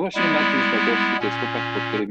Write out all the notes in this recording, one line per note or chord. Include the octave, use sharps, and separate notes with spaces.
G3 G#3 B3 E4
A#2 C#4